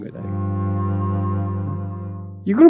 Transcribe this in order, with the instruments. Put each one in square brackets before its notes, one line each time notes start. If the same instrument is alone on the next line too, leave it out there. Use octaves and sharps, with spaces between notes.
[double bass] G2 F3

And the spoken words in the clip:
거다. 이걸